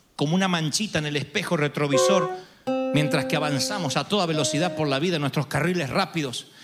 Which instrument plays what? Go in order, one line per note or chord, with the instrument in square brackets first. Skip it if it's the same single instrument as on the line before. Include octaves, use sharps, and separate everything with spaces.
[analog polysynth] F#4 [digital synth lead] C5
[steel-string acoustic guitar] C4
D#4